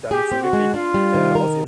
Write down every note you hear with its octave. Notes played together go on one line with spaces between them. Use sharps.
G4 G#4
C4
F#4
G#3
D4 F4
G3
D#3
A#4